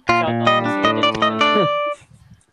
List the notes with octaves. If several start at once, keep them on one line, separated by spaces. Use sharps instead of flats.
A#2 F4
A#2
G3 D#5
D4
A2 D#5
A2 D5
A3 D#5
D4 D5